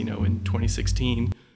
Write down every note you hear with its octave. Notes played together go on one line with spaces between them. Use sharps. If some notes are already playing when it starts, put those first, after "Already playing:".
Already playing: G2 G#3
F#2
G#1
F#2